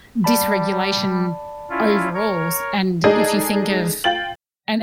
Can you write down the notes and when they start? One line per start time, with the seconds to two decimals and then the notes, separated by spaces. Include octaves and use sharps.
0.24 G3 D5 A5 B5
1.70 C#4 E4 F4
2.14 A#4 C#5
3.04 G#3 D#4 G#4 A4 D5 D#5
4.04 F4 G5 A6 F#7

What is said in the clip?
dysregulation overall. And if you think of, and,